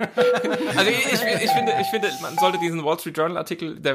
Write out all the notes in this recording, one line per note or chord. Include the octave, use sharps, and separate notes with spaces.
B4
E5
G5
G#5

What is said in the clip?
also ich, ich, ich, finde, ich finde, man sollte diesen Wall Street Journal Artikel, der